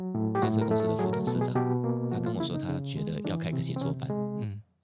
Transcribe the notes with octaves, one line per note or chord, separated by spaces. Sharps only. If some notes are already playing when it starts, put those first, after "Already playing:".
Already playing: F#3
A2
G4
A2 F#4
A#4
A3
A4
F#3 G#4
A#4
B2 A4
G#4
B2 G4
A#3
F3 F#4
F4
C#3 E4
D#4
C#3
G#3
E3 D4
C3 C4
C4
C3 C#4
G#3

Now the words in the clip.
建设公司的副董事长，他跟我说他觉得要开个写作班。嗯，